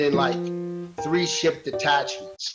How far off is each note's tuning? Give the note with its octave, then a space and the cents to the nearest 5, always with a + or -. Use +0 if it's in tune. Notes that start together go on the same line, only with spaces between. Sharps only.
F3 +0 B4 -5
A#4 +0 G5 +25
G4 -35 D5 +0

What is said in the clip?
in like three ship detachments,